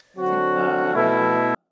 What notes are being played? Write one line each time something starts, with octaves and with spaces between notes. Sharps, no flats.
D3 F#3 C4 F#4
B2 A3 E4